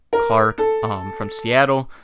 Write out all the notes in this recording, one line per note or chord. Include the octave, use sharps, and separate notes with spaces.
A#4
A4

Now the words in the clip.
Clark um, from Seattle.